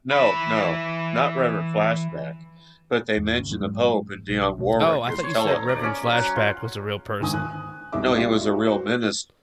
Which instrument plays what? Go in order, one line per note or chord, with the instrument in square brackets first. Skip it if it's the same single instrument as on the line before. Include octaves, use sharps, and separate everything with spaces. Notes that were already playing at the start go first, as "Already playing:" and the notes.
[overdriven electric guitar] E3 B5
[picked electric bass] E2
G#1 C#3 C#4
G#2 F#3 G#3
B1
D2 B2 A3
[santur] C6
C#5
A4
A#5
D5
C#4
F#3
F4
[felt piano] C#2 G#2 D#3 G#5 D#6
G#5 F#6
C2 B2 G#3 D#4 E5 D6
G3 E4 F4 D5
E4 F#4
F#4 C5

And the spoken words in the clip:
No, no, not Reverend Flashback. But they mentioned the Pope and Dionne Warwick. oh, I thought you said. Reverend Flashback was a real person. No, he was a real minister.